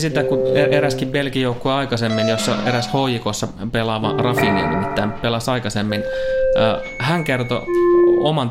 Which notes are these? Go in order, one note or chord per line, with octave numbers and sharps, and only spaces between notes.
C3
E5
G#2
F#5
D3 G4
B1 A#6 D7
C5
C#7
F4